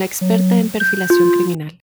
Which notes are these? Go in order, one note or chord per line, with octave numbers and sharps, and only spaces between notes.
F#3
G6
F4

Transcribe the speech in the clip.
la experta en perfilación criminal,